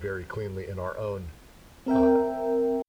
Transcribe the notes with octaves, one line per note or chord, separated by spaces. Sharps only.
C4 A#4 E5 G5